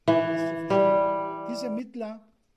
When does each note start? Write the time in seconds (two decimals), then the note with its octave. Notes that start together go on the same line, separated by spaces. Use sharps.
0.08 E3
0.70 G3